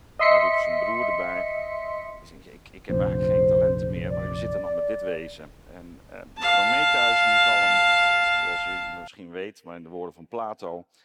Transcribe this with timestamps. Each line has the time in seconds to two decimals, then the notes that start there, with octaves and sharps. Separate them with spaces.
0.19 D#5 E5 C6 B6 C#7
2.89 F1 A#1 C5
4.09 D5
6.38 F5 A5